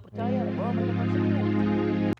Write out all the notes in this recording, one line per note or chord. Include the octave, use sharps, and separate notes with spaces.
G#2 F3 G#3 C4
F4
D#4
F4
G#4